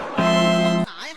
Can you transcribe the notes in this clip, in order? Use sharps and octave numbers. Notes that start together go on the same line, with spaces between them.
F3 G#3 C4 E5 C6